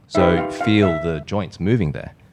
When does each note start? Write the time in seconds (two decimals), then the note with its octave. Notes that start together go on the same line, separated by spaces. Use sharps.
0.15 D#4 G4 B4 E5
0.37 F5
0.61 F5
0.82 E5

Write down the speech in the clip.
So feel the joints moving there,